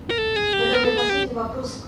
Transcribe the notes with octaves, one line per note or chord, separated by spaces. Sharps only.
A#4
A4
G#4
G4
A#4
A4
G#4
G4